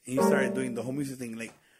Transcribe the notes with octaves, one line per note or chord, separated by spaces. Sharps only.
G3 A3 G4 A#4 C#5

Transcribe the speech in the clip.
and you started doing the whole music thing, like